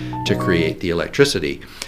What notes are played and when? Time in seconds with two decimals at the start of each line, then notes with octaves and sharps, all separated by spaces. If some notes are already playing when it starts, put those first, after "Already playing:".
Already playing: B1
0.13 A5
0.27 B2 F#3 B3 D#4
0.40 C#6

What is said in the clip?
to create the electricity.